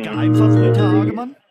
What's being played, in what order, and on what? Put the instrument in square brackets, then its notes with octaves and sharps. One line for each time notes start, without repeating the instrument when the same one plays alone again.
[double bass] A#2 [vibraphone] D#4
[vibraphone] D#4 G#4
F#4 A#4
D#4 G#4